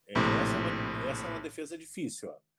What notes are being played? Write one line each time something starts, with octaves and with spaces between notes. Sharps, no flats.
A#1 A2 C3